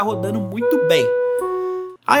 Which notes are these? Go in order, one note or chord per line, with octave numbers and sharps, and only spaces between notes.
A2
B4
F#4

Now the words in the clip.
rodando muito bem. Aí